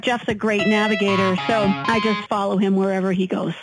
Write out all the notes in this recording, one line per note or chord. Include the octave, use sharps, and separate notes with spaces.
E5
A2
C#3
G#3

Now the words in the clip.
Jeff's a great navigator, so I just follow him wherever he goes.